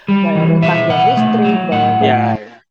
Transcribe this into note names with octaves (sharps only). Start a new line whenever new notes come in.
G3
E3
B2 E5
B2 F#5
A3
F#3
A2 F#5
A2